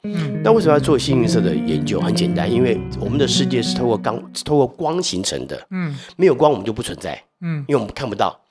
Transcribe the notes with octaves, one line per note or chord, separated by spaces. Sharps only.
G#3
G#3
D#3
G#3
C3
C2
C2
E3
F3
A#3
A#3
D3
G2
F3
F3
G2
F#3
F#3
C2
C2
A#2
F#3
F#3
B3
F#3